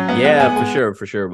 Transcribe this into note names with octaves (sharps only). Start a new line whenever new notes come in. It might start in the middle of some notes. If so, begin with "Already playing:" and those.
Already playing: F#3 C#4
B3
G#3 F#5
B3 G#5
G#3 G#5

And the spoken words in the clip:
Yeah, for sure, for sure.